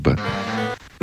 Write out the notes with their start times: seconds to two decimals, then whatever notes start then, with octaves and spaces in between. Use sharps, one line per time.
0.17 G#2
0.25 G2 A#3
0.47 A2
0.57 B3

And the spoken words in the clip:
But